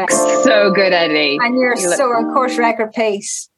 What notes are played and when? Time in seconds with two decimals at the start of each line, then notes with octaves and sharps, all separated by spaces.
0.09 F3 A3 D4 F4 C5
0.35 D5
1.62 G4
2.13 A#3 D#4 G4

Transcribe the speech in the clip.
look so good, Eddie. and you're you look- so on course record pace.